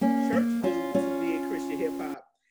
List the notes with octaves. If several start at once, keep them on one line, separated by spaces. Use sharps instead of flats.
A#3 C#4
A#3
C#4 F4
C#4 F4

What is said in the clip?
church dudes who did Christian hip hop,